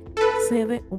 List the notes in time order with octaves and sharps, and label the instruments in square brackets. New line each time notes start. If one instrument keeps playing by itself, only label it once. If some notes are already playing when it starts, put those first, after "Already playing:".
[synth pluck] A4 B4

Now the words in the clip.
cede un